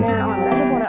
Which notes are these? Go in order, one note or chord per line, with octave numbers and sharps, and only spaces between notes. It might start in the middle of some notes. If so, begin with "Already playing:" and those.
Already playing: G2 G3
C4
G4
E3 B3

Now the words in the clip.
man, all right. I just want to.